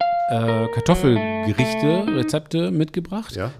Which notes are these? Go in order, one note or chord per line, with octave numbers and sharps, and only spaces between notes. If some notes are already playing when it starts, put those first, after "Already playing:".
F5
A#4
F#3
A3
A3
D#4